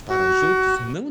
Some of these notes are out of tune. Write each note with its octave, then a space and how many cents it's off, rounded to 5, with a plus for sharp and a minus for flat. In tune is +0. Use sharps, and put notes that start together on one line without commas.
F#4 +25